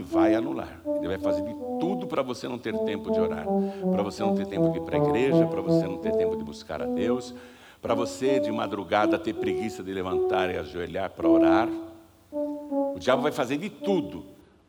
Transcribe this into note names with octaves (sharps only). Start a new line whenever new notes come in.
E4
D4
D4
B3
A3
A3
G3
F#3
G3
E3
D3
E3
E3
A3
B3
C#4
D4
E4
F#4
F#4
E4
D4
C#4
B3
D4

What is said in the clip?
vai anular. Ele vai fazer de tudo para você não ter tempo de orar, para você não ter tempo de ir para a igreja, para você não ter tempo de buscar a Deus, para você de madrugada ter preguiça de levantar e ajoelhar para orar. O diabo vai fazer de tudo,